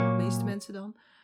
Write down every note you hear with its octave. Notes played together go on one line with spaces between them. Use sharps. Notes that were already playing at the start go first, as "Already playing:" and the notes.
Already playing: A#2 F#3 A#3 C#5